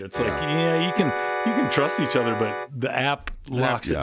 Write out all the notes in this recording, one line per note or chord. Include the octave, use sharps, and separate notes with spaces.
F#4 G#4 B4 D5 F#5